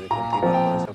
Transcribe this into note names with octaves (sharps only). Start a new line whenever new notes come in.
A#2 A#5
A#5
F3 C4
G5